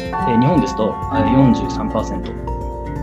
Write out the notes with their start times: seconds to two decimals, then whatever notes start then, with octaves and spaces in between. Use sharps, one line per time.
0.12 F#4 A5
1.11 C4 C#4 G#4 A5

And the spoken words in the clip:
日本ですと43%。